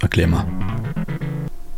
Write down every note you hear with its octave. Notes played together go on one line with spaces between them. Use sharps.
B2 D3
E2 G#2
F#2
F#2
A2 C#3
C#3 E3
E3 G#3
C#3 E3
C#3 E3